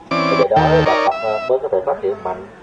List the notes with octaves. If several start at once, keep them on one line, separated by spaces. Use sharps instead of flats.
E3 C4 C#4 D5 D6
D#2 D#3 A4 G5
D#4 A#4 C#5 D5
E5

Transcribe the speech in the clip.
và do đó đạo Phật à, mới có thể phát triển mạnh